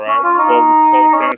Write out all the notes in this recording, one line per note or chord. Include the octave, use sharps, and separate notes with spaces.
C#4
F4
D#4
C#4